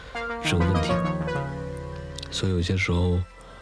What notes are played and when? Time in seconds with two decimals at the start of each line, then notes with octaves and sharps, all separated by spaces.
0.15 A#3 F5
0.30 A#3
0.45 D#3
0.60 F3 B4
0.74 A#3 D#5
0.89 F3 C#5
1.04 D#2 C#5
1.20 D#2
1.27 B4
1.35 C#3